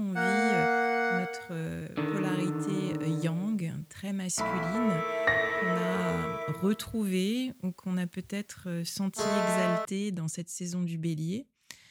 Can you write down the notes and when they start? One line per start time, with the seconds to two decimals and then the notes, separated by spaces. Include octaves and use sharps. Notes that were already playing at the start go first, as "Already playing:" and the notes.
0.15 A#3 F#5
1.97 D3 D#3
4.37 B1 A3 E4 E5 B5 D6
4.75 D#3 A3 A4
5.27 A#6
9.19 G#3 A3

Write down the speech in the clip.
on vit euh, notre polarité yang, très masculine, qu'on a retrouvée ou qu'on a peut-être senti exaltée dans cette saison du bélier.